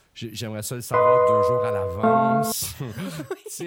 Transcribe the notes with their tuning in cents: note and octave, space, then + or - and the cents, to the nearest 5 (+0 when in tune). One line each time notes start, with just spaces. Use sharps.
B4 +0 D#5 +0 C6 +0
A3 +5 F5 -15 C#6 -35